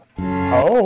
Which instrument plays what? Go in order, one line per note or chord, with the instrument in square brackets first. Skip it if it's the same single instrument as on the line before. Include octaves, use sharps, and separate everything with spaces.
[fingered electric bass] F#2 [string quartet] C#3 F#3 C#4 F4 A4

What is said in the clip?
Several times.